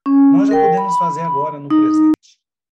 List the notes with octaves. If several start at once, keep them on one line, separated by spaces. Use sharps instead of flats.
C#4
A#4 G5
B5
D#4